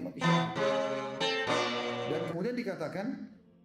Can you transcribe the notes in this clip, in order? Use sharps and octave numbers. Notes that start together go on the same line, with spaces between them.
E3 B3
C3 G#3
C4 A4
A#2 C#4 D4